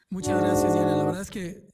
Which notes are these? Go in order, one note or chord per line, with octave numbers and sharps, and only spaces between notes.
G#2 D4 F#4